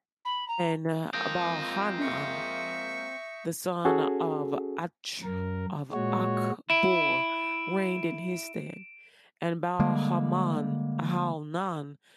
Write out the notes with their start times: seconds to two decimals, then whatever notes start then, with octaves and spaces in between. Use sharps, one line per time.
0.25 B5
0.48 A#5
1.13 G#3 A#3 C4 F4 D#6 G6 A#6
1.98 E5 C#6
3.85 C#4 F#4 G#4 A4
5.24 F#2 A#4
5.93 A#2 G#3 F#4 C#5
6.70 E4 D7 E7
9.79 D3 G3 G#3 A#3